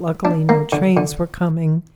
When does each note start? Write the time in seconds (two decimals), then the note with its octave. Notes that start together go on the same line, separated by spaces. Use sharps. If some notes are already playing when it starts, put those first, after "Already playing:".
0.25 D4
0.49 A#3
0.73 D3
0.97 D3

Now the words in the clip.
Luckily, no trains were coming.